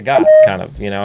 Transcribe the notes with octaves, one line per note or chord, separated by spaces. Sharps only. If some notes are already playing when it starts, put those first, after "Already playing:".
E5
E4
D#5